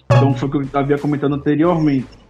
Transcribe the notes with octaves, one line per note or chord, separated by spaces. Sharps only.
B2 C#5 G#5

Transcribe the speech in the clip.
Então foi o que eu havia comentado anteriormente.